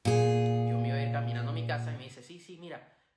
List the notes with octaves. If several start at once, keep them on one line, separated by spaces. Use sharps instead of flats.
A#2 G#4